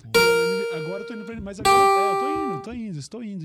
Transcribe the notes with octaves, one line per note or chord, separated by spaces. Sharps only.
A#4
G4